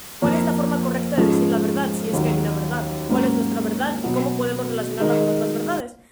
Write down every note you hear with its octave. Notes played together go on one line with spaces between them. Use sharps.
F2 F3 A#3
G#2 F3 G#3 C#4 F4
D#2 D#3 F#3
G#2 F#3 A#3 C#4
B2 F#3 B3
D#3 G#3 D#4 A#4 D#5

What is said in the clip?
¿Cuál es la forma correcta de decir la verdad, si es que hay una verdad? ¿Cuál es nuestra verdad y cómo podemos relacionarla con otras verdades?